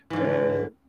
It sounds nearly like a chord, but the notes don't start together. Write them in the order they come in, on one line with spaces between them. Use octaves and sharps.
E3 G#2 D3